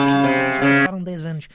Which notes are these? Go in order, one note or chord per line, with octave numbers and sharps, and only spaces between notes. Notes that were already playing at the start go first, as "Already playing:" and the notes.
Already playing: C#3
C3
C#3